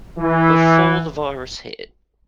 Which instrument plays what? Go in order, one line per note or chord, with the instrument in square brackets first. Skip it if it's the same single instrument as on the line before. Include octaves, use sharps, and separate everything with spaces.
[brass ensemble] E3